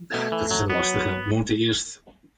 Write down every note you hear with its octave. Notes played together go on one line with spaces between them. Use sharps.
B2 A3
E3
F#3
F#3 B3